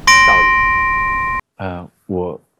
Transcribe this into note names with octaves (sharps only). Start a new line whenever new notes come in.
C6 A#6 D7